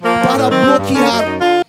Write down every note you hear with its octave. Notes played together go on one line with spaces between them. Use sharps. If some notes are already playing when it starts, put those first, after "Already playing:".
F3 A#3
F3
A2
D#3 C4
G2
G2
D3 C#4
F#2
D#4
F#2
D3 F4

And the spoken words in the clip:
para bloquear.